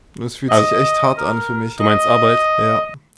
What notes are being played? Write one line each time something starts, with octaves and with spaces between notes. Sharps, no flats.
D#5
A#4
D#5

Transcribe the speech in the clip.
Es fühlt Also- sich echt hart an für mich. Du meinst Arbeit? Ja.